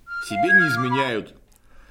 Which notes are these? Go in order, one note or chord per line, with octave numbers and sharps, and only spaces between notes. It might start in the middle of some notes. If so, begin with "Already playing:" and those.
F6
F5
G#6
F6
D6
B5